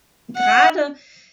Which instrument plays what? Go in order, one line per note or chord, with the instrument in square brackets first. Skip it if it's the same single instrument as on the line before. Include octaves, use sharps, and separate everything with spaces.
[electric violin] F#5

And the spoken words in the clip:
gerade